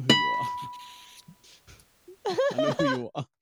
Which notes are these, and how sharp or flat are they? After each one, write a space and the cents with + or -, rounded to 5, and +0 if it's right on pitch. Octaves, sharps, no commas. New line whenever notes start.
B5 -5